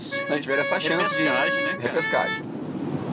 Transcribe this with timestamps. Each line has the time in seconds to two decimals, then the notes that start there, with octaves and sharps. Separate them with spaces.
0.12 C#5
0.25 C#5
0.50 C#5
0.87 C#5
0.98 D5
1.12 C#5
1.97 A4
2.25 A4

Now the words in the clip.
né, tiveram essa chance Repescagem, de né, cara? repescagem.